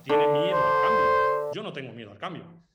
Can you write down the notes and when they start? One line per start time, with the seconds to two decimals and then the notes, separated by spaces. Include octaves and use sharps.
0.09 D3
0.52 C5